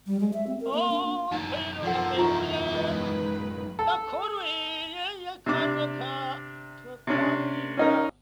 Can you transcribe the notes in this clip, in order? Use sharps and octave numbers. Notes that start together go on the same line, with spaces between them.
G3
G#3
E5
C4
A#4
A#3
D4
F#2 A2 D#4 D5
F3 A4 A#4 C5 D5 F#5
E2 D#3 E4 F4 A#5 C#6
D#3 G#3 B4 D#5
A4
C3 D4 D6
C3 C#4 D4
C#4 D#4 A#4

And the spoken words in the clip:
အိုးဖေတို့အမေတို့ရဲ့တခိုးတွေရဲ့ရိုက်ခါနှခါထွက်ခွာပြေးကြ